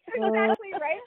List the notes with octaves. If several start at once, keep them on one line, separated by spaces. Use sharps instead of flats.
A3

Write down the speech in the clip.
exactly right.